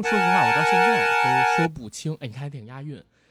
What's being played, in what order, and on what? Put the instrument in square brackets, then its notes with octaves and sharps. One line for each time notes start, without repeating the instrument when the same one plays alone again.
[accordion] A#4 F#5 G#5 A5